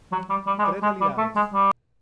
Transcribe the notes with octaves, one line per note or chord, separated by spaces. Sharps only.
F#3
G3
G3
G#3
G3
G#3
G3
A3
G#3
G3